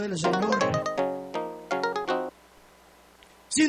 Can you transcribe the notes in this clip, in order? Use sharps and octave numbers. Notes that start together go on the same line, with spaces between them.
C3 D#3 F#3 A#3 F4
F#4
G#4
C5
D#3 G#3 C4 C#5
D#5
D#5
C#3 F#3 C#4
F3 A#3 D#4
C#3 F#3 C#4 F5
A#4
G#4
F3 C4 D#4 F#4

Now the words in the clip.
del Señor. Si